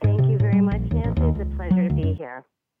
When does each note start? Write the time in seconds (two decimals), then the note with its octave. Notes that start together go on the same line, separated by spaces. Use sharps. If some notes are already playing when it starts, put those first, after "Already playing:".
0.04 G#2
0.18 C3
0.40 A2
0.52 G3
0.71 A#1
0.91 D#2
1.04 A1
1.17 D#2
1.35 C#2
1.70 F#3
1.90 D2
2.03 F#2